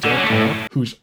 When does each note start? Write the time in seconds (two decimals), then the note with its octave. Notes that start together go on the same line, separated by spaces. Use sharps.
0.05 D3
0.11 C#4
0.17 F#3
0.24 A3
0.30 A2